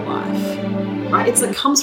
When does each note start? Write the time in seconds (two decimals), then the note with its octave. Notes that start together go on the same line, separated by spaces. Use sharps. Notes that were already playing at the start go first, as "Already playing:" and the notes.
Already playing: A2 G3 D4
0.33 D5
1.00 C5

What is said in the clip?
life, right? It's, it comes